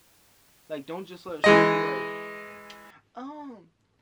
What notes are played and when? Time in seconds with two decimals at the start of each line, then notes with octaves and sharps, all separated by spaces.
1.44 E3 G#3 D#5